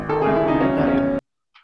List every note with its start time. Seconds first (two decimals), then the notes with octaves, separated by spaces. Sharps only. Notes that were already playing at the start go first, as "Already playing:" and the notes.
Already playing: G#1
0.09 D#3 A4
0.22 G#4
0.26 C2
0.35 E4
0.43 C2 D#4
0.61 F#3 C#4
0.79 E2
0.87 C#4